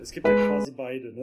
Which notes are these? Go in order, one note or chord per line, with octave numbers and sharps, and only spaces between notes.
G#3 B4